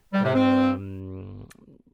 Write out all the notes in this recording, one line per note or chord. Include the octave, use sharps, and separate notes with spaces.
G3
C3
C4